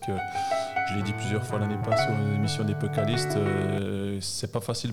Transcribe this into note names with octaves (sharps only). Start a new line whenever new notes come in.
G5
F#5
G5
E5
F#5
A2
B2
B2
A2
G2
A2
E5
C#3 F#5
E3
D3
E5
F#4
E4
F#4